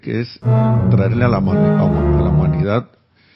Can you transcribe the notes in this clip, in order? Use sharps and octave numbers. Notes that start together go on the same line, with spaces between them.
B2 A3
F#2 A#2
G1
D#3 G#3
D2 F3
D#3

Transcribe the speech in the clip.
que es traerle a la, a la humanidad